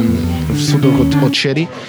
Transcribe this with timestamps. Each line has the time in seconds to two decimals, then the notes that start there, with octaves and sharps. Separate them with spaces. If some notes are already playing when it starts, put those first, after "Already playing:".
Already playing: B3
0.09 F2
0.23 F2
0.38 D#2
0.53 D3
0.68 D3
0.83 D3 C#4
0.97 D#2
1.12 D3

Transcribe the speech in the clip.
v súdoch od, od Sherry